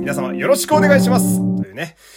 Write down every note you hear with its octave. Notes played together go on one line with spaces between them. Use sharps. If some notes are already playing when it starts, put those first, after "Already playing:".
Already playing: G3 C4 F4
A#2 F#3 A3 D4 G4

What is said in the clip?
皆様よろしくお願いします。というね。